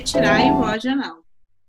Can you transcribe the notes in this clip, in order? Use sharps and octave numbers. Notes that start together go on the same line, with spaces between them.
E2 C3 E3 B3 C5 E5
E5 G5
F#5 A5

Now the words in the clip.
tirar e o Roger não.